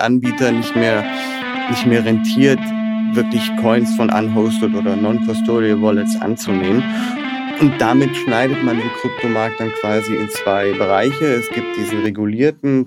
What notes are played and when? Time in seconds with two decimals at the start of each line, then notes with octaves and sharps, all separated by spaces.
0.25 D4
0.39 C4
0.51 D4
0.64 D4
0.77 E4
0.90 D4
1.04 C4
1.42 B3
1.54 C4
1.67 B3
1.81 A3
2.58 A3
3.35 A3
6.47 G3
6.63 G3
6.72 A3
6.98 B3
7.16 D4
7.24 C4
7.50 D4
7.72 F4
7.76 E4
8.02 F4
8.28 G4
8.49 F4
8.54 E4
8.80 B4
9.19 A4
10.36 B4
10.63 G4
10.74 A4
11.12 A4
11.52 F4
11.90 E4